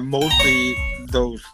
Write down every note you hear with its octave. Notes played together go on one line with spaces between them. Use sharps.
G5
A#5
C#5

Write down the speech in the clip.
mostly those